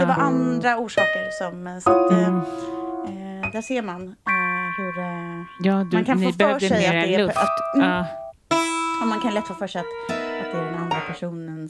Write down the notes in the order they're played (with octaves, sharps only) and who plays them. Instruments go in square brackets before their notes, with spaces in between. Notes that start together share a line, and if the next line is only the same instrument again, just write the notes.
[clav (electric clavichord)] E3 A3
[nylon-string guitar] D#5
[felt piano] E4 F4 C#5 F#5 D#6
D#7
[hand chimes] C6 C#6 G6 A6 B6 D7
[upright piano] E3
[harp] E5 G5 D6 D#6
[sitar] E4
[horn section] A#4 B5
[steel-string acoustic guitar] B3 D#4 E5 [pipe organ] E6 A6
[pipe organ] F#4
[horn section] G#2 D3 D#3 [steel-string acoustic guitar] C#5 [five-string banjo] A#5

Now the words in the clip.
Ja. var andra orsaker. som... Så att, eh, Mm. eh, där ser man eh, hur... Eh, Ja, du, Man kan få för sig att det är- luft. att- mm. ja. och man kan lätt få för sig att, att det är den andra personen